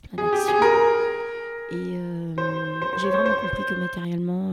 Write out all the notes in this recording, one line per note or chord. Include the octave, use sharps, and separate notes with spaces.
G#4
G4
G#4
A#4
C5
C5
C5
C#5
C5
C5